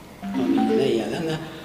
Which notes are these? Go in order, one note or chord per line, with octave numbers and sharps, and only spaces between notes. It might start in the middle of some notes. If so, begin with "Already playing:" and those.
G3
C4
C#4
A3
A4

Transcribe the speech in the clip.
ami ne ilyen lenne,